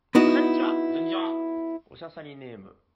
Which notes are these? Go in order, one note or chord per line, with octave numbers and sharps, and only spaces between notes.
B3 D#4 E4 F#4